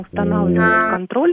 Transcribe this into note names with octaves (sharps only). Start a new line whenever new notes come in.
F2
A3